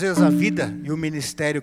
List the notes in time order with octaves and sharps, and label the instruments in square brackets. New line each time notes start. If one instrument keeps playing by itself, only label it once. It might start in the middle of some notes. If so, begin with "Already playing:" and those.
[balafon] F3 D4